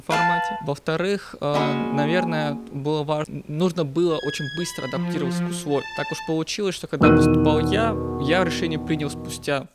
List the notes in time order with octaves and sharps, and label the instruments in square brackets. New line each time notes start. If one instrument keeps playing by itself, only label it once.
[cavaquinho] B4 F5 A5
[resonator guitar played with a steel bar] G#3 C#4 F#4 [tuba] A#3 [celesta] D5 F#5 B5 [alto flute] G#5
[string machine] G#6
B5
F3
A5
[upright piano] E2 B2 D#3 E6 F#6 D#7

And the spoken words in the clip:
формате. Во-вторых, а, наверное, было важно, нужно было очень быстро адаптироваться к условиям. Так уж получилось, что когда поступал я, я решение принял спустя